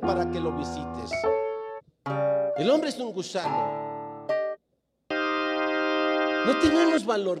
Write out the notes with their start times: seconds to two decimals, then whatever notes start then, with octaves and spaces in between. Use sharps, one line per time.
0.02 E2 F4
1.11 E5 C#7
1.24 A4 C#5
2.06 C#3 G3
2.56 F5
3.44 A2 D3 G#5 A#5
4.29 G4 D#5
5.10 D#4 G4 C5 D#5 F5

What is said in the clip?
para que lo visites. El hombre es un gusano. No tenemos valor